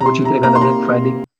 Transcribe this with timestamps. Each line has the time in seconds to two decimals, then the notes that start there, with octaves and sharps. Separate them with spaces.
0.01 A#5
0.06 C3 C6
0.24 C3 A#5
0.43 A#3 A#5
0.55 C6
0.61 C3 A#5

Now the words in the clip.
eu vou te entregar da Black Friday